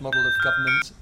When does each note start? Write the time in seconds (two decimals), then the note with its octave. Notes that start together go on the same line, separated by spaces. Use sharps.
0.13 G6
0.35 F6 G6
0.67 F6 C#7 D7